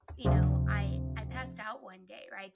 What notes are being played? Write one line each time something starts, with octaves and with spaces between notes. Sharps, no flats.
D2 C3 F3